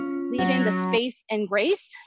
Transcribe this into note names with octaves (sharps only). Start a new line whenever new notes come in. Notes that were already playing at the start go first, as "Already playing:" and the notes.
Already playing: C#4 F4
F#3 F#4